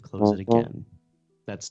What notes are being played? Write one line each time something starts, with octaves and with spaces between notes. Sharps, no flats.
G#2
A#2